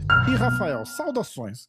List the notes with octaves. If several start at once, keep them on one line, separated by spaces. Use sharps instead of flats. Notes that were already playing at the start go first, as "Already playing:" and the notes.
Already playing: G1
B1 F6
B1
B3